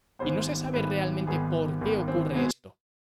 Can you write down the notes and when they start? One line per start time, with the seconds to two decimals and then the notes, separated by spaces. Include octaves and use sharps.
0.19 G#1 G#2 G3 B3 C5
0.74 G#1 G#2 G3 B3 B4
1.26 G#1 G#2 D#3 G3 B3 G#4
1.81 G#1 G#2 D#3 G3 B3
2.08 C4
2.33 B2 G#3 B3 C4